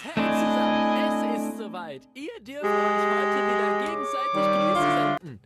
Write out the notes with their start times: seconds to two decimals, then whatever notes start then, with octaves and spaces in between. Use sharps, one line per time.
0.17 A3 C4 D4 E4 D#5 G#5
2.62 G#3 G4
3.88 C#5 D6
4.34 D#3 G3
4.76 D3 E4 F4